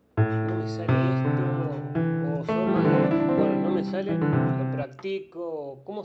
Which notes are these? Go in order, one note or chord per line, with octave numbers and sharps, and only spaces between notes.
A2
C3
D3
E3
A3
G3
E3
D3
C4
D4
E4
D4
C4
G3
E3
D3
C3